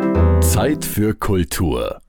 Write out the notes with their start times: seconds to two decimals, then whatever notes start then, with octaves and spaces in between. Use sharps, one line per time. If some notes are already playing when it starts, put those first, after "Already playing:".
Already playing: G3 C4 E4
0.15 E2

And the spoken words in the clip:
Zeit für Kultur.